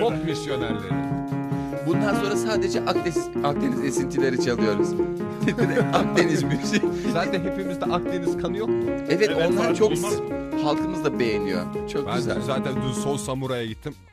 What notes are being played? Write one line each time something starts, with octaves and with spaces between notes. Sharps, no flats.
D#3
G#4
G#4
A#3
C#3
C#3
C#3
C#3
C#4
C#3
A#3
A#2
A#2
A#2
F4
F4
A#2
G#3
A#2
F3
F3
F3
G#3
F3
F3
G#3
G#3
C#3
C#3
G#3
F3
C#3
G#3
F3
G#3
C#4
C#4
C#4
A#2
C#4
F3
A#2
A#2
C#4
C#4
C#4
A#2
F3
A#2
G#4
C#4
D#4
D#4
D#4
G#3
G#4
G#3
G#4
G#4
A#2
G#3
G#3
G#3
G#3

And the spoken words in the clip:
Pop misyonerleri. Bundan sonra sadece Akdeniz Akdeniz esintileri çalıyoruz. Akdeniz müziği. Zaten hepimizde Akdeniz kanı yok mu? Evet, Evet, onlar çok Olmaz mı? halkımız da beğeniyor. Çok Ben güzel. zaten dün Son Samuray'a gittim.